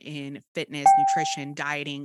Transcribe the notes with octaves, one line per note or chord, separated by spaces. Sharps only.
G5